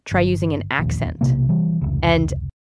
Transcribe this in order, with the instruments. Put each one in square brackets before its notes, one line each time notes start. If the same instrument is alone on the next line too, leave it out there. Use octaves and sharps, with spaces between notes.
[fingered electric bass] G1
E1 A#1 D#2
B1 E2 C3 A#3
E3 G3
F1 C#2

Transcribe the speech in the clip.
try using an accent. And